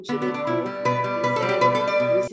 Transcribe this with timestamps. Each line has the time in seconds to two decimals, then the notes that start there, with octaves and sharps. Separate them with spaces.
0.09 D3 B3
0.22 B3
0.28 A3
0.34 D4
0.47 B2 E4
0.66 G3
0.85 B2 B4
1.04 G3
1.23 B2 B4
1.36 A4
1.42 G3
1.49 G4
1.61 B2 B4
1.75 A4
1.81 G3
1.87 D5
2.00 B2